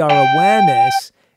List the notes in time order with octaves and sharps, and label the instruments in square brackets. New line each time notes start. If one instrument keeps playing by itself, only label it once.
[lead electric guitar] G5